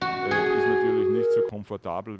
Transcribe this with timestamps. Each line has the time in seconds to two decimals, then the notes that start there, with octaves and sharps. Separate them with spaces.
0.01 F#4
0.31 F#4 G#4
1.14 A#4